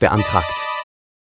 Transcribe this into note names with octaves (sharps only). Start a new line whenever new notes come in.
D5 D#5 A5 B5 D#6